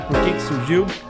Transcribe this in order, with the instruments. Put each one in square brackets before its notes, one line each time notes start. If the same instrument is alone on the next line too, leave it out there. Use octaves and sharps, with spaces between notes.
[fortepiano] G#3 C#4 E4 G4 C5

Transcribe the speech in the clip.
Por que que surgiu?